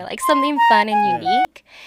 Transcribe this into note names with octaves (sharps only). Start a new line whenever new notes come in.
C6
A#5
G#5
F#5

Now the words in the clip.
or like something fun and unique